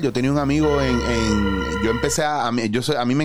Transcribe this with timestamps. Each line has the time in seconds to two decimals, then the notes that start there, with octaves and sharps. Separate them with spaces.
0.16 C#2
0.62 A#4 B5